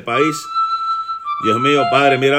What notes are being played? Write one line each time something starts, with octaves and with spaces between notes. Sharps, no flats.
D6
E6
D6
D6
E6
E6
F5
F5